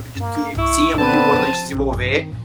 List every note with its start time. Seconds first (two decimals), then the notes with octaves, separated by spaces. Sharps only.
0.20 A#3
0.58 E4 C#6
0.98 D3 B3 C4 B4 A5 D#7